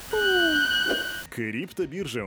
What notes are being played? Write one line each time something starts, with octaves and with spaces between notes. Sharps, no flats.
F#6 G6